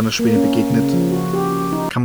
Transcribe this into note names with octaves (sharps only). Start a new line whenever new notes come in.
A#3
C#4
C#3
F3
F#4
G4
D#4